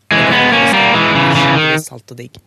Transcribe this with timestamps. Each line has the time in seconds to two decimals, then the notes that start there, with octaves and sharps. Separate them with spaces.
0.12 E3 G#3
0.32 G#3 B3
0.52 A#3 C#4
0.73 G3 A#3
0.94 E3 G#3
1.15 C#3 E3
1.35 C#3 E3
1.55 D#3